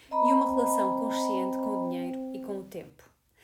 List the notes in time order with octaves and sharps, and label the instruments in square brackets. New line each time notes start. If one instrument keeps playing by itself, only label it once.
[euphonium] C4 [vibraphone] D#5 A#5 B5